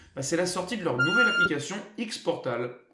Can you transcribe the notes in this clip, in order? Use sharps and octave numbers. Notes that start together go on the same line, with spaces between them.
F6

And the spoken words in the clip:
bah, c'est la sortie de leur nouvelle application X Portal.